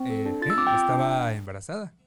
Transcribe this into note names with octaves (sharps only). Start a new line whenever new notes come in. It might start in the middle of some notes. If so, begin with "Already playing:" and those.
Already playing: C4
A4
D4
F4 A6
E6
C4 D6
G5
F4
D4